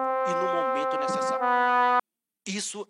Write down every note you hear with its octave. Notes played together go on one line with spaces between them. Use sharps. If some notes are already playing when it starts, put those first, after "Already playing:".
Already playing: C4
B3